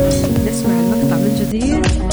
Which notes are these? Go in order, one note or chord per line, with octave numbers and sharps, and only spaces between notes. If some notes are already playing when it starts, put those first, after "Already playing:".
Already playing: C#3 C#5
A#3
A#3
C#3